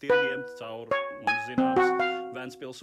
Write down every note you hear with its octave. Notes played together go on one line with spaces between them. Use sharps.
B4
C#5
G#5
C4
F#4
F5